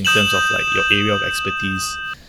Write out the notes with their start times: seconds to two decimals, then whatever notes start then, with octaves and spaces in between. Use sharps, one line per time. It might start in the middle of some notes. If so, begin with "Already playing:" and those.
0.05 D#6 G6 E7 F#7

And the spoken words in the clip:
in terms of like your area of expertise?